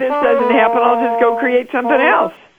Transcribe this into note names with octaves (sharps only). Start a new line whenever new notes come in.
D4
C#4
B3
A#3
A#3
B3
E4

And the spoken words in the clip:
this doesn't happen, I'll just go create something else.